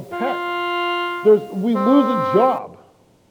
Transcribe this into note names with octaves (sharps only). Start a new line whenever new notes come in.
F4
C4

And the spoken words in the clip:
pet, there's, we lose a job,